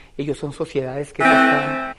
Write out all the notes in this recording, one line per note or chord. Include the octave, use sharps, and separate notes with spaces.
E3 A3 C4